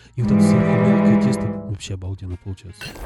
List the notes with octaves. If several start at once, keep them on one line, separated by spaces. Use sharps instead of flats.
G#2 E3 G3 G#3